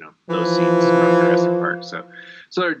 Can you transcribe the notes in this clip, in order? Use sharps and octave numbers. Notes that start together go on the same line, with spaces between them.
E3 F3